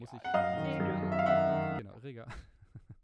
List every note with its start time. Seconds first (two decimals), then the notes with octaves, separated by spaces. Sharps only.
0.24 F#5
0.34 F#2 D#5 F5
0.57 D#3
0.80 F#2
1.03 F#2
1.12 E5
1.19 F5
1.26 D#3 E5 F#5
1.49 D#3